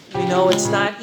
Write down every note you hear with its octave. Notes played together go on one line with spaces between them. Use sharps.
C#3 G4
F3
G#3
C#3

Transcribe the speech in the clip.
we know it's not